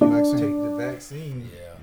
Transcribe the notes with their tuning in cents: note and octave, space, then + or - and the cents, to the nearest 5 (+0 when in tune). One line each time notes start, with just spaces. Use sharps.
D4 +0 D5 -10